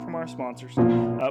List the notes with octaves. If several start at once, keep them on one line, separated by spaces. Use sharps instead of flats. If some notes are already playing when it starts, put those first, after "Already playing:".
Already playing: B1
B1 A#2 F3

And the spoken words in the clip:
from our sponsors. Uh,